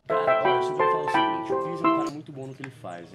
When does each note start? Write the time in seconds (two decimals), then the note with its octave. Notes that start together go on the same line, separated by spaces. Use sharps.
0.10 A4 C5 E5
0.27 E5 G5
0.45 F#4 G5 B5
0.79 A4 C5 A5 C6
1.08 A5
1.14 E4 G5 B5
1.50 G4 C5
1.84 E4 C6 E6